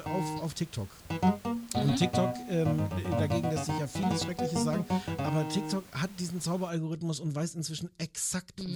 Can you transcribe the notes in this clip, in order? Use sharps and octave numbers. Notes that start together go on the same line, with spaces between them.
D#3
E3
F#3
G#3
A#3
B2
C#3
B2
B2
A#2
G#2
F#2
F#2
A#2
G#2
A#2
B2
C#3
D#3
E3
F#3
E3
E3
B3
A#3
G#3
F#3
E3
C#3
D#3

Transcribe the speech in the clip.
auf, auf TikTok. Mhm. Und TikTok, ähm, dagegen lässt sich ja vieles Schreckliches sagen, aber TikTok hat diesen Zauberalgorithmus und weiß inzwischen exakt, Mhm.